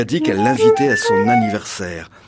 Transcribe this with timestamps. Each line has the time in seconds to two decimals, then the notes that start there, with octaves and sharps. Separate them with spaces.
0.19 D#4
0.37 G#5
0.58 A4
0.74 G5
0.89 A6
1.04 A#4
1.26 F#5
1.41 F5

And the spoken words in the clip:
a dit qu'elle l'invitait à son anniversaire.